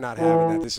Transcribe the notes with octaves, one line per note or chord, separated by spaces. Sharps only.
E3